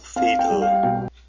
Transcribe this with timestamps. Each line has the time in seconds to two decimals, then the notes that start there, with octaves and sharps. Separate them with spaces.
0.16 C4 F5
0.39 G5
0.50 G3
0.62 F5
0.83 B2 G5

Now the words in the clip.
phi thường